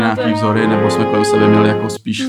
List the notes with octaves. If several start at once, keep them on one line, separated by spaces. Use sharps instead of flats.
D#4
D3 F3 C4 G#4
F3 G#3 C4